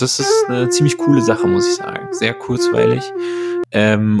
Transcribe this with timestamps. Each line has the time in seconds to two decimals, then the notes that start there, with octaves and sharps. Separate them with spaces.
0.19 G4
0.30 A4
0.42 G4
0.58 F4
0.98 E4
1.37 F4
1.77 G4
2.12 F4
2.16 G4
2.47 G4
2.55 F4
2.75 A4
2.95 G4
3.15 F4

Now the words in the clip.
das ist eine ziemlich coole Sache, muss ich sagen. Sehr kurzweilig. Ähm,